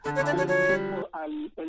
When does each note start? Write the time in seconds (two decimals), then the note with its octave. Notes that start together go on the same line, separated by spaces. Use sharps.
0.04 D3 A4
0.16 C#5
0.19 D3
0.26 D5
0.33 F3 C#5
0.48 F#3 C#5
0.69 G3